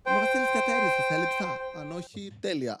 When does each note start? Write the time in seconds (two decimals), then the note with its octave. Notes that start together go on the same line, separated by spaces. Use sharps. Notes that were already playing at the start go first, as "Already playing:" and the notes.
0.06 C5 G5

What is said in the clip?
Είμαι Βασίλη Κατέρη, σα έλειψα. Αν όχι, τέλεια.